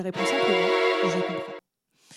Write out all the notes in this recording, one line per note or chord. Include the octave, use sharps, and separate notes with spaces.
E4 F#4 A#4 C#5 F5